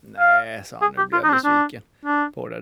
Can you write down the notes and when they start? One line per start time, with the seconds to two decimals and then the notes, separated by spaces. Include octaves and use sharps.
0.19 F5
0.82 G#4
0.98 G4
1.12 F4
1.24 D#4
1.29 D4
1.33 C4
1.44 D4
2.05 D4